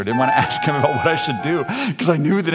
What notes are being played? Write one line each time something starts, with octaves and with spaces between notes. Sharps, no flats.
A3 C4 D#4 G5 A5
B3 D#4 F#4 F#5 G#5
B3 D#4 F#4
A3 C#4 E4
A3 C#4 F4 F5 G5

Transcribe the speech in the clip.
I didn't want to ask him about what I should do because I knew that